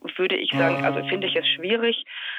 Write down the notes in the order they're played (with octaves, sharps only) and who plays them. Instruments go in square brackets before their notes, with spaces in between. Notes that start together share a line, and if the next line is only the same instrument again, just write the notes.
[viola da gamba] C#3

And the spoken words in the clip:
würde ich sagen, also finde ich es schwierig,